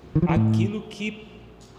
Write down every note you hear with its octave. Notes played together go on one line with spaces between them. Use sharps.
D#3
F3
E3
A2